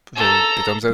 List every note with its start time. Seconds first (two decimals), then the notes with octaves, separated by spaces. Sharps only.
0.16 A4 A#5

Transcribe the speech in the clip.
ופתאום זה,